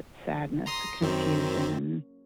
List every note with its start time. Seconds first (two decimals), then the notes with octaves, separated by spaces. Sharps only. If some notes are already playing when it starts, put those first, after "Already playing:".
0.66 A#5 C6 D#6
1.02 F#2 D#3 C4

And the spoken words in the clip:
sadness, confusion, and